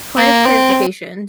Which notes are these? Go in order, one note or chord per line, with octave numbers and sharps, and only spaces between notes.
A#3
C4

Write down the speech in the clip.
point of clarification.